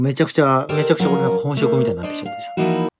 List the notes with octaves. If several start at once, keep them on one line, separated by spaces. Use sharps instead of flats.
G4 A4 A#4 C5 D5 D#5
F3 F#3 C#4 F4 A#4
A3 A#3
D4 C5 D#5
F5
E3 F3 A#3 D#4 E4 F#4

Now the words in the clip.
めちゃくちゃ、めちゃくちゃこれなんか本職みたいになってきちゃったじ